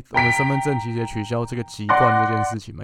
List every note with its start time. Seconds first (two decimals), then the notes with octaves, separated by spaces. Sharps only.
0.14 G5 A#5 B6 D7
1.89 D5 F#5 C6 D6 F#6 A#6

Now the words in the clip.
我们身份证其实也取消这个籍贯这件事情嘛。